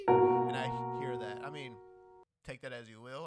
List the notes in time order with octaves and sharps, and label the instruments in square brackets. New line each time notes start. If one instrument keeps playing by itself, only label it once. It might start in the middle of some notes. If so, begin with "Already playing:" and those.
[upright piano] B2 A#3 F#4 A#4